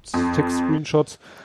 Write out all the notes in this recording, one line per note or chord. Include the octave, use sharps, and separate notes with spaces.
F2